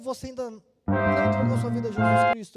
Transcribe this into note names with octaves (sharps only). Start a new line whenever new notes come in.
G2 A#3 D#4 G4 C5 E5
G2
G#2
A#2
A2 F4 G#4 C5 F5